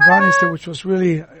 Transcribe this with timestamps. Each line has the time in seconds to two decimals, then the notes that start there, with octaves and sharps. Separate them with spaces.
0.01 G#5
0.10 A5
0.20 C#5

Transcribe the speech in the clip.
Brown said, which was really